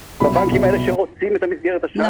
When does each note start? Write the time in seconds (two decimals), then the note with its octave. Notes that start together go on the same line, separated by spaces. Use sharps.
0.20 C2 B2 F#3 B5
0.36 B5
0.52 C2 B2 F#3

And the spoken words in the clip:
בבנקים האלה שרוצים את המסגרת אשראי.